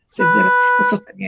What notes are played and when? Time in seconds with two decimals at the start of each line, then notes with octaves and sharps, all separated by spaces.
0.20 B4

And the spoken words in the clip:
אעשה את זה, ובסוף אני